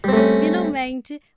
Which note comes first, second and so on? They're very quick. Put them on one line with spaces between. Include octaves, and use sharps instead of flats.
G3 C4 A3 C#4